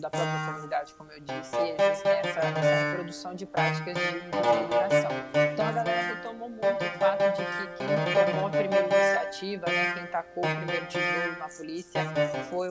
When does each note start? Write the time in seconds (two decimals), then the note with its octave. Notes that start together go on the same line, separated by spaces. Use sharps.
0.13 D#3
1.29 C3
1.53 A#2
1.79 G3
2.05 G3
2.23 F3
2.42 D#3
2.56 D#3
2.62 D3
3.57 D#3
3.95 F3
4.33 G2
4.43 A#2
4.52 A2
4.71 A#2
4.90 D3
5.10 C3
5.34 D3
5.60 D#3
5.86 F3
6.63 G3
6.80 F3
7.01 G3
7.20 G3
7.38 F3
7.80 C3
7.88 D3
7.96 D#3
8.06 F3
8.15 G3
8.27 F3
8.33 D#3
8.53 D3
8.72 G3
8.91 G3
9.66 F3
10.43 D#3
10.68 F3
10.94 F3
11.95 D#3
12.15 D3
12.34 C3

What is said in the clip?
da própria comunidade, como eu disse, existem essa, essa reprodução de práticas de invisibilização. Então a galera retomou muito o fato de que quem tomou a primeira iniciativa, né, quem tacou o primeiro tijolo na polícia, foi